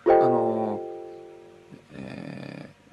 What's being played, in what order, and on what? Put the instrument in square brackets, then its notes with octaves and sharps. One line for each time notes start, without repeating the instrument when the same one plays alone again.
[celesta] F4 G4 A4 C5 D#5 G5